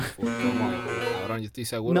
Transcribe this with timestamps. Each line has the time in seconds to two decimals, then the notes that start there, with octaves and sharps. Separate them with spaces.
0.23 A#2 A#3
0.38 F#3
0.43 B3
0.54 A#2
0.65 F#3 F#4
0.86 A#2 G#4
1.01 B3
1.06 A#4
1.16 B3